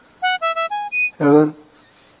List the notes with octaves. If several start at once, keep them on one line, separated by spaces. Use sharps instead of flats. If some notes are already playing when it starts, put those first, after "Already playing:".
F#5
E5
E5
G#5
D#7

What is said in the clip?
여러분,